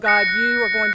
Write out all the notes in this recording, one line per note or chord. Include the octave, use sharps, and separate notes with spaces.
F#6 A#6 C#7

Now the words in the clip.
God, you are going